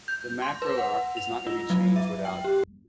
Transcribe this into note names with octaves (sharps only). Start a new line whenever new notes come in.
G6
C6
B4
F#5
F7
F4
F#3
E5
G5
G4